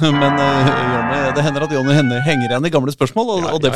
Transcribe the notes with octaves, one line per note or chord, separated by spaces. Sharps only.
F2 D3 F3 A#3 B5
A#5
A5
G#5
F#5
G5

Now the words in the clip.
men Johnny, det hender at Jonny henger igjen i gamle spørsmål, og, Ja, og det ja,